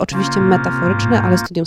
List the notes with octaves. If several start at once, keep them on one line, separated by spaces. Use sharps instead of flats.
C#3 A#3 C#4 F4 C5
A#2
C3
G#2
A#2
G#2